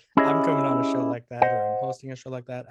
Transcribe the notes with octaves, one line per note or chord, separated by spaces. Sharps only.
C#4 E4 G4 G#4 C#5 D#5
C5 D#5 F#5